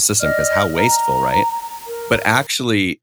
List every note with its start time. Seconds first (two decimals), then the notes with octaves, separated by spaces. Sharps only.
0.19 D5 D#5 F6
0.77 A#5
1.86 A#4